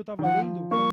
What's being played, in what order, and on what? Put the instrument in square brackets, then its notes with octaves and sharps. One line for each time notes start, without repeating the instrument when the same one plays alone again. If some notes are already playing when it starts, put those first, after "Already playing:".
[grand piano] D#3
[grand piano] F3 [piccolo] F#5
[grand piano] A#3 [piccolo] C#6